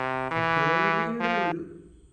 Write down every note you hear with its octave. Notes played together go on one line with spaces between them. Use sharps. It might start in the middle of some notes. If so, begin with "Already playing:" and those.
Already playing: C3
E3
F3